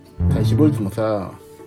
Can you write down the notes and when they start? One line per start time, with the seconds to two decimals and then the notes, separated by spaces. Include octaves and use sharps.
0.20 F2
0.29 C#3
0.38 A2